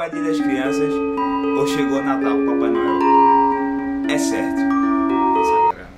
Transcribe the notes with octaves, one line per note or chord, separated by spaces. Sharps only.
D4
C#4
A4
A4
C#4 B5
A4
C#4
C#4
G#4
F4
C#4 C6
B5
G#4 A#5
B5
C#4
C#4
C#4
E4
C#4
C#4
D6
E4
F#4 A#5
A4
A#5